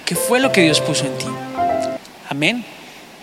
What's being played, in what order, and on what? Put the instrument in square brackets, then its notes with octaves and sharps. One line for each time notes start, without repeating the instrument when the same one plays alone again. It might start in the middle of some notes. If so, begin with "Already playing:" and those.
[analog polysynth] A3 [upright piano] C5
[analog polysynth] C3 [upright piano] E5
[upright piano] D5
[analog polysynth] C3 [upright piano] C5
[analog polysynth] C3
C4
[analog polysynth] C4 [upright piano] F5
[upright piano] E5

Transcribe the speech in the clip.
¿Qué fue lo que Dios puso en ti? Amén.